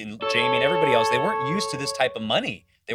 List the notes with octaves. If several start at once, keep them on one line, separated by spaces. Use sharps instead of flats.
A4 C#5